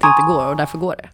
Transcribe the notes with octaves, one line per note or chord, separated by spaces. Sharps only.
G#5 A#5 C6 C#6 D#6 G#6